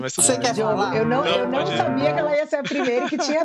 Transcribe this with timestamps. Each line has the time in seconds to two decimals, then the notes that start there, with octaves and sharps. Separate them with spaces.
0.19 A#2
0.29 C3
0.43 C3
0.58 D3
0.71 C3
0.83 C3
0.93 D#3
1.04 D#3
1.15 F3
1.29 G3
1.44 F3
1.57 D3
1.72 A#2
1.86 C3
2.01 D3
2.15 F3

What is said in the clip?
Mas tudo Você bem. quer Diogo, falar? eu não, não eu não sabia que ela ia ser a primeira e que tinha